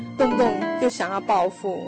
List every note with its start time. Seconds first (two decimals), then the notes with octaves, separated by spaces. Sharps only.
0.21 A4
0.31 E3 G#3 D4 B4
0.46 F#4
0.61 E4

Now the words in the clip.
动不动就想要报复。